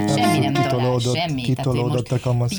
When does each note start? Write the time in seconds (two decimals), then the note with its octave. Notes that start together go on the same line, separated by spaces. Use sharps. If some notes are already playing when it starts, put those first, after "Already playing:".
Already playing: G#2
0.23 F4
0.55 F4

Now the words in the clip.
Abszolút Semmi nem talál, semmi. kitolódott a kamaszkor.